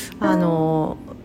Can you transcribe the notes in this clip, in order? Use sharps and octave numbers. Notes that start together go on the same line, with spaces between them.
D#4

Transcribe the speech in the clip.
うあの